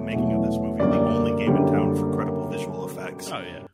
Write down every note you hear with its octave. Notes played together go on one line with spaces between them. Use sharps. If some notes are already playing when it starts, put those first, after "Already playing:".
Already playing: E2 B2 F#3 A3
E2 B2 F#3 A3
F#2 D3 G3 A#3 D5
F#2 D3 G3 A#3